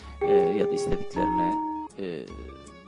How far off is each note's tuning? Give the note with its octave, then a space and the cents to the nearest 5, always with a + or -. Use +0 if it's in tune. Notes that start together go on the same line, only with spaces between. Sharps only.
G#4 -45 G5 +0
D#4 +0 A#5 +0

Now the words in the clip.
E, ya da istediklerini e,